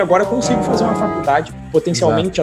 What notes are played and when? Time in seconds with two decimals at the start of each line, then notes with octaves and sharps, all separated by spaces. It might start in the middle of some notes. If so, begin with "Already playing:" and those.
0.10 G3 A#5
0.41 G2 D#3 F#3
0.63 F3 G#3
0.83 E4 G#4